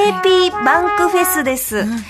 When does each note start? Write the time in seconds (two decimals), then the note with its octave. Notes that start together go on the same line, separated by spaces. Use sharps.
0.08 F#4
0.52 G#4
0.83 G#4
1.12 F#4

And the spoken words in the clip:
AP バンクフェスです。